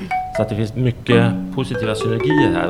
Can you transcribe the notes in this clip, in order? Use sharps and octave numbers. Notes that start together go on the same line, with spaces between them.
F#5
E5
F#3 C#4
B4
A4
G4
F#4
D4
E4